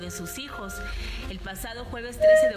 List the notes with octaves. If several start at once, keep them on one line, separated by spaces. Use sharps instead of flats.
D#5